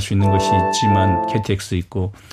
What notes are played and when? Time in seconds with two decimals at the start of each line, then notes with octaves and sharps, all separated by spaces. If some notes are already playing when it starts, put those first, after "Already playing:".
0.21 G2 E3 A3 A5
0.85 A2 F3 A3